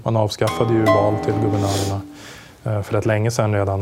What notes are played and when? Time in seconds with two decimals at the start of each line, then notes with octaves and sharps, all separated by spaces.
0.47 E2 D#3 C6 C#6 D#6
0.86 D4 E5 C6